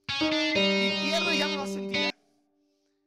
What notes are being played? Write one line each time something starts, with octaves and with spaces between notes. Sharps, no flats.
C#4
D#4
D4
G3 D#4
G3
G3
G3
B3 D4